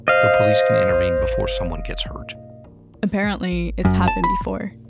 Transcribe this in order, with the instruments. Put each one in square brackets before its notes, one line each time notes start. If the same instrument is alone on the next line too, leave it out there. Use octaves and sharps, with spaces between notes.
[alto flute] C5 [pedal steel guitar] D#5 F5
[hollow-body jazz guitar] F#2
A5
B5